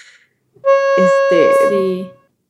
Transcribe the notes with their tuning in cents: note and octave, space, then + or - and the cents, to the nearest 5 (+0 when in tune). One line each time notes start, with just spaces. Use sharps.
C#5 -15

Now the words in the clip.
Este. Sí.